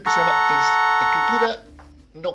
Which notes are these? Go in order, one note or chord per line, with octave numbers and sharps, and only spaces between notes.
A4 F#5 A#5 C#6